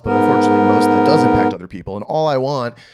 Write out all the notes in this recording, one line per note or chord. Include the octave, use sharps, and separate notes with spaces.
G#2 B3 A#4